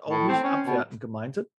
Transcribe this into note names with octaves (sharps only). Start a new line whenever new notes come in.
A2
C4
C#4
B2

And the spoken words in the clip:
auch nicht abwertend gemeint.